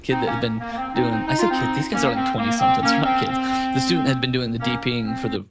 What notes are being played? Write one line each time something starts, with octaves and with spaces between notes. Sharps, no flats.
C4 D#4
A#3 C#4
A#3
A#3
C4
C4 D#4
C4 D#4
D#4
F4
C4 D#4
A#3 C#4
C4
A#3
C4
A#3 C#4
C4
C4
A#3 C#4
C4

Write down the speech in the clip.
kid that had been doing I say kids, these guys are like 20 somethings, they're not kids. The student had been doing the DPing for the